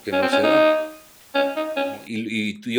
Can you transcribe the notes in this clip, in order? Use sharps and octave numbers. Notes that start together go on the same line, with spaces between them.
C#4
C4
C#4
D#4
C#4
D#4
C#4